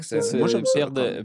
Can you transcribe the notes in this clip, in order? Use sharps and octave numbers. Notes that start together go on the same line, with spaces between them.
A#4
A#4
C5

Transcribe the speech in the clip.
C'est- c'est Moi, j'aime ça, Perdre, même.